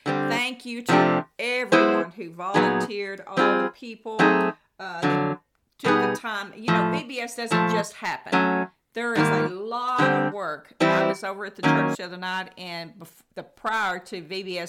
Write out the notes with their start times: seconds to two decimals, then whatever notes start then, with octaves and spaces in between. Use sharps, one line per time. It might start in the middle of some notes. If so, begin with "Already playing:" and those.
0.06 D3 G3 C4
0.88 C3 F3 A3 D4 G4
1.72 G#3 B3 E4 G#4 C5
2.54 A#2 F#3 B3 D#4 G#4
3.37 G3 C4 F4 G#4
4.19 F#3 A3 C4 D#4 G#4
5.02 F2 D3 F#3
5.84 B2 G3 B3 D#4 G#4
6.68 A2 F3 A3
7.51 A#2 F3 A3
8.32 F#3 A3 C#4
9.15 G#2 D#3 G3 A#3
9.98 D3 G3 C4
10.80 E3 G3 C4 E4
11.63 D#3 F#3 A#3 C#4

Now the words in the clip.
Thank you to everyone who volunteered, all the people uh, that took the time. You know, VBS doesn't just happen. There is a lot of work. I was over at the church the other night and bef- the prior to VBS